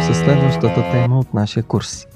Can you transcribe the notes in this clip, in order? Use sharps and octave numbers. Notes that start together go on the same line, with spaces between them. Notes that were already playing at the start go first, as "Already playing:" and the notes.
Already playing: E2 E3
F2 F3